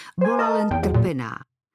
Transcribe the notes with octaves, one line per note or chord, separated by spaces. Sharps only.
C5 G#5
A#4 D#5 A5
E2 G5
F#3 G#3
A#2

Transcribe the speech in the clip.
bola len trpená.